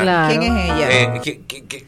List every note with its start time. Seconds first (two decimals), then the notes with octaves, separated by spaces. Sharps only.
0.47 D2 F#4 F5
0.69 A#3 D4 A4
0.92 A#2 B3 D#5 C6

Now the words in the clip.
claro. ¿Quién es ella? Eh,